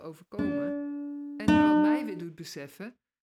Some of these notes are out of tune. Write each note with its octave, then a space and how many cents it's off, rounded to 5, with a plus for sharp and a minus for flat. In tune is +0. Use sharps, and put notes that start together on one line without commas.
D4 -35
D4 +45